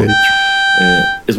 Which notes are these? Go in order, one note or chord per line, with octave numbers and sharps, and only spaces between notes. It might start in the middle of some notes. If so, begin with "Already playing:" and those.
G5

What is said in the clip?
De hecho. Eh, es